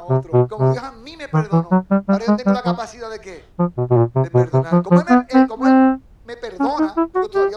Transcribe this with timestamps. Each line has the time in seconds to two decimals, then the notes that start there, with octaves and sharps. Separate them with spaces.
0.09 C3
0.33 B2
0.59 C3
1.34 D#3
1.52 E3
1.71 F#3
1.91 G3
2.09 G3
2.27 G#3
2.46 G3
2.66 F3
3.59 F3
3.77 B2
3.90 B2
3.97 A#2
4.16 C3
4.34 B2
4.53 C3
4.72 F3
4.91 F3
5.09 B3
5.34 C4
5.59 C4
6.59 C#4
6.79 D#4
6.97 E4
7.15 F#4
7.34 G4